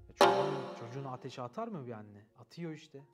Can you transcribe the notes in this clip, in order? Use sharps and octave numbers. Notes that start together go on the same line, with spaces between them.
F3 G3 C#4